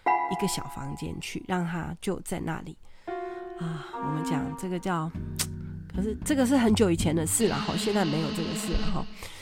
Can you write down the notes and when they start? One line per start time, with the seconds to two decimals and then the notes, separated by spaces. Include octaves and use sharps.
0.06 F4 F5 F#5 G#5 B5
3.07 F4 F#4
3.93 A#3 C4
5.15 F#1 D#3
5.94 D2 B3
6.22 G2
6.69 F#2
6.98 G2 A#3
7.41 G#3 A3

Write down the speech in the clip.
一个小房间去，让他就在那里啊。我们讲这个叫，可是这个是很久以前的事了哈，现在没有这个事了哈。